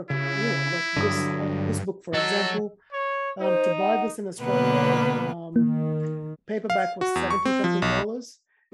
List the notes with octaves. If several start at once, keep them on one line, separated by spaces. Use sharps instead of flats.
C#3 E4
G2 D3 F#3 D#6
F#3 A4 D#5 A5 E6
C#5
D#4 C5
F#5
B2 D3 A#3 B3 B4
D#3 A#3
F5
F#4
E2
C#6
C4
F3
B1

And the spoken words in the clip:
of era like this uh, this book for example um, to buy this in australia um, paperback was 70 something dollars